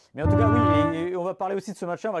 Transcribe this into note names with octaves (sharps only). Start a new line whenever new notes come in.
F#2 A2 E3 D4